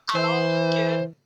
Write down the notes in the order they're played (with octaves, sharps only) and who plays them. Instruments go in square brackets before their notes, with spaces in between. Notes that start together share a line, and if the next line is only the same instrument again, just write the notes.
[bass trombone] E3 [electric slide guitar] C5